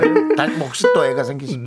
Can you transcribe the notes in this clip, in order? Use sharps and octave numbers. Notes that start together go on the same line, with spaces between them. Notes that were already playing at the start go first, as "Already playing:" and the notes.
D#4
B4